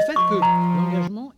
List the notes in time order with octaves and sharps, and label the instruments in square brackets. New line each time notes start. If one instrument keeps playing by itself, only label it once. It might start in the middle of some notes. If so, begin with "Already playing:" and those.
Already playing: [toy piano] D#5
[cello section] F3 [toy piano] C#6
[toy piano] A#5